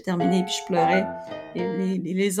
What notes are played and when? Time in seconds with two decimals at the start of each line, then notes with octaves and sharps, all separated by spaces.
0.20 G#4 A4 F5 F#5
0.76 F2 B4 G5 A5
0.92 E5 F#6
1.27 D#2 D#5
1.58 A#3